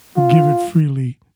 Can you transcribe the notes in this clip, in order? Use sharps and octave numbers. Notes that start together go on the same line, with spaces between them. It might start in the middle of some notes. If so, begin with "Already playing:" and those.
F4